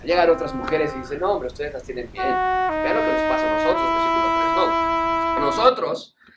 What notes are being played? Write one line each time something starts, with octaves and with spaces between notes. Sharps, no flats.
C4
F#4
D#4
E4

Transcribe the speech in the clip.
Llegan otras mujeres y dicen, no, hombre, ustedes las tienen bien. Vean lo que nos pasa a nosotros, versículo 3, no. Nosotros